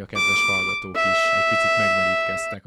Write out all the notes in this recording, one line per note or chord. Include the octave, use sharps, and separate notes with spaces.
D6
E5